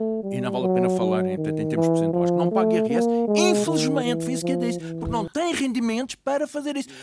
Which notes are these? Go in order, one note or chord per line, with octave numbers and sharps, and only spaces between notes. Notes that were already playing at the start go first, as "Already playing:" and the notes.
Already playing: A3
G3
F#3
F#3
D#3
E3
F3
A3
A#3
G#3
D#3
E3
F3
E3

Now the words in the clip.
E não vale a pena falar em, portanto, em termos percentuais, que não pagam IRS, infelizmente, foi isso que eu disse, porque não têm rendimentos para fazer isso.